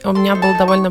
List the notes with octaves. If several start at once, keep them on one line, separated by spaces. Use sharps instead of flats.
A4 C6
D#4
A5
D#4
C#6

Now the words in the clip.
у меня был довольно